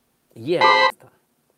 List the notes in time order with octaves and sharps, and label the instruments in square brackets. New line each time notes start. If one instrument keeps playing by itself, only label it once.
[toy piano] G#4 A5 [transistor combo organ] C5 B5